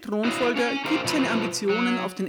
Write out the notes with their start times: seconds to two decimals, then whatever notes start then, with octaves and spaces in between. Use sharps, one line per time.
0.25 E4 F#4 C#5 D#5 F5
0.56 C#4 F5 G#5
0.85 D#4 G4 A#4 C5 F5 G5
1.04 B2 F3 F#3 E4 B4
1.69 F#3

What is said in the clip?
Thronfolger gibt seine Ambitionen auf den